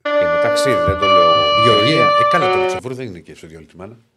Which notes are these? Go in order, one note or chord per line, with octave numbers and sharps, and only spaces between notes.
D4
D5
F#3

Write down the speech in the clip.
Είναι ταξίδι, δεν το λέω εγώ. Γεωργία. Ε, καλά, το Λουξεμβούργο δεν είναι και στο διόλυτημάνα.